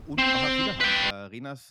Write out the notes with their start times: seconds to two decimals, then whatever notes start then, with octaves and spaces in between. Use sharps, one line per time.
0.18 C4
0.81 B4 G5